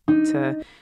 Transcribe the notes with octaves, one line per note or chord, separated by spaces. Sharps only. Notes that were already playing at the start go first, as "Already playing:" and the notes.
D#4